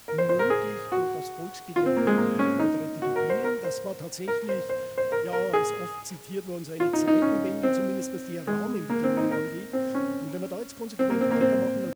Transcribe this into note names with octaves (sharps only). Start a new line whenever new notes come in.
A#4
C5
C5
A#4
G#4
F#4
F4
C4
A#3
G#3
A#3
C#4
D#4
F#4
A#4
C5
A#4
C5
A#4
C5
C5
C5
A#4
A#4
G#4
F4
D#4
D#4
C#4
C4
G#3
A#3
C4
D#4
A#4
C4
C#4
C4
A#3
C4
A#3
C4